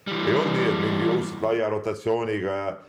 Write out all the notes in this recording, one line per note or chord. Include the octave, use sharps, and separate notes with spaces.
E3 G3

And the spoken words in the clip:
ei olnud nii, et mingi õudselt laia rotatsiooniga ja